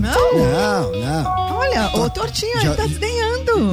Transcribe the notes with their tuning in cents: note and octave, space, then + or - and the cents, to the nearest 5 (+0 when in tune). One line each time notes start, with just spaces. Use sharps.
B4 +0 B5 +5
F#5 +0 C#6 +0